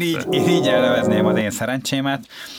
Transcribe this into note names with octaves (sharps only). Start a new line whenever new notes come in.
D3 F3 G#3 E4 F#4
E2 G#2 B3 C#4 C5 D#5
G#2 C3 F#3